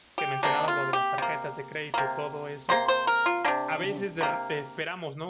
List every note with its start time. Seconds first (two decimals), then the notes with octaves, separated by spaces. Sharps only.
0.18 G4
0.43 C3 A#3 D4
0.68 F4
0.93 G4
1.18 C3 A#3
1.94 C3 A#3
2.69 C3 A#3 C5
2.88 C5
3.07 A#4
3.26 F4
3.45 C3 A#3 D4
4.21 C3 A#3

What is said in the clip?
que mencionabas lo de las tarjetas de crédito y todo eso, a veces de- esperamos, ¿no?